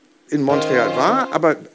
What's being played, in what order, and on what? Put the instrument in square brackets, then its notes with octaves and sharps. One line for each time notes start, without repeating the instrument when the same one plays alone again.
[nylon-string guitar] D#3 [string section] C#4 F4 C5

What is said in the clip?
in Montreal war, aber